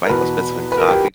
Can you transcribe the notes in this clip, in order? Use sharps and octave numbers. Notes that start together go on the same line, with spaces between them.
A#4
E2 B2 B4
B4
A#4
G4